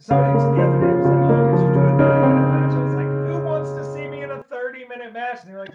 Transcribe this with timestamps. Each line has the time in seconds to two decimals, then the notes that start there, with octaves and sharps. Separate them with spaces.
0.11 C#3 F5
0.34 A#3
0.57 F3 C5
0.81 C#3 F4
1.05 C#3 F4
1.29 A#3
1.53 F3
1.75 C#3
1.99 C#3 D#4
2.23 C4